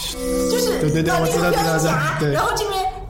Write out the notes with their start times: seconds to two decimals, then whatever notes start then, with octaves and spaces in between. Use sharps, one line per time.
0.11 F#3 C4 E4 B4 C#5 D6
0.83 A#3
1.30 G#4 A#4 C5 G5 C#6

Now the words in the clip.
就是对对对把那个我知道知道知道票一夹，然后这边